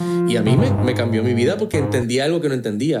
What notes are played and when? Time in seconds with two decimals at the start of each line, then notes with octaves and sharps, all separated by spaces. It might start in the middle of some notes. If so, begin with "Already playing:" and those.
Already playing: F3
0.47 C3
0.58 G#2
0.67 G2
0.78 G#2
1.74 G#2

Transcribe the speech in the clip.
y a mí me, me cambió mi vida porque entendí algo que no entendía.